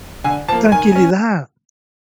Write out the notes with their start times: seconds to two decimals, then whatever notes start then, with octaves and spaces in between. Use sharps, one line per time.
0.24 D3 G#5
0.48 F3 A5
0.52 A#3
0.72 D#3 G#5
0.95 C#4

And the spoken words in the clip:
tranquilidad,